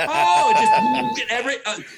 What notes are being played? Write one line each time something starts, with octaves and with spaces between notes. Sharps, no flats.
A5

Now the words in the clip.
Oh, just every uh,